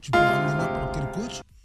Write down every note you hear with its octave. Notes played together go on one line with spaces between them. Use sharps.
G#3 F4 F5
C3
D2
C3
G#3